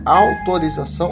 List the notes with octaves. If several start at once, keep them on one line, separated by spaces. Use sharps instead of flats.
G#5 G#6 C7